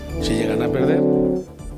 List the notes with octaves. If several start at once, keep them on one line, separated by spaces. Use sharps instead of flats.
E3 B3 D4 A4
D3 F#3 C4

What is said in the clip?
Si llegan a perder,